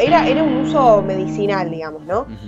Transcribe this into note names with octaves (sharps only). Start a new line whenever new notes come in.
D#3 A3 D#4 G#4